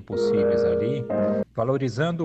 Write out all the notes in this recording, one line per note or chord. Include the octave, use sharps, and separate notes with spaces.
A#2 G#3 A#4
A#4 D5
G#2 G3 A#3 C5 D#5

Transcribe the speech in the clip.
possíveis ali, valorizando